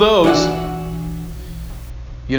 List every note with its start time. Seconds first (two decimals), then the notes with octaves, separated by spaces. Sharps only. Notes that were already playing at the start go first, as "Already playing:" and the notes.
0.24 E3 D4 F#4 E5 F#5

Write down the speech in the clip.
those. You